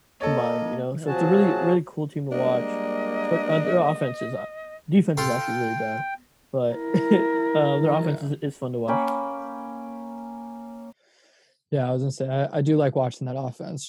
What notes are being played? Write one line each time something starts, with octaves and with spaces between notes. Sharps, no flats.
A#3 A4 C#5 D#5
C3 F3 F#3 F#4 G#4 A5
G3 G#3 A#3 D4 D#5
F4 A4 G5 C6
E4 A#4
A#3 C#4 G5 B5